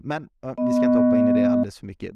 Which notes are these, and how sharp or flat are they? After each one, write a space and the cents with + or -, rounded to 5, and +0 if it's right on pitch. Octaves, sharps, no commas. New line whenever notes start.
B3 +5 D#5 -10